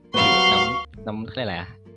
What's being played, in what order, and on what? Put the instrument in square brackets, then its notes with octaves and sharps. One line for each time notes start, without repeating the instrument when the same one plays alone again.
[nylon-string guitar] F#3 G3 B3 [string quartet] F5 C6 [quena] C#6 [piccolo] G7